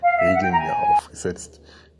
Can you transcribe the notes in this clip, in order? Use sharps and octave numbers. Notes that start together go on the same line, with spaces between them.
F5
E5
F#5
G5
A#5
G#5